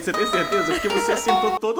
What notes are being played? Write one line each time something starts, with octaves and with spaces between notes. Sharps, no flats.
D#5
E5
E5
A#4
F#4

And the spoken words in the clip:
Você tem certeza? Porque você acertou todo